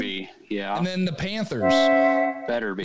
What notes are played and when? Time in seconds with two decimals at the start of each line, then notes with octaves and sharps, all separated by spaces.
1.60 C#4 C5 E5 F#5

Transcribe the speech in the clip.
be, yeah, And then the Panthers. better be.